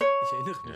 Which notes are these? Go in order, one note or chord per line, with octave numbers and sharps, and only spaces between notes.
C#5